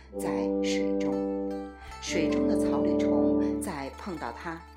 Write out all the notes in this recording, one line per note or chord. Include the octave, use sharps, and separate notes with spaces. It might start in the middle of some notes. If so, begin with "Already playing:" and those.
G3 D4 G4 B4
A2 G3 D4